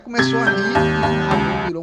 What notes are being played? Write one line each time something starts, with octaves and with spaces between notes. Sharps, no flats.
C3 G#6
G3 G6
D#2
D#2
C#2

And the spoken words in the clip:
começou a rir e o Raban virou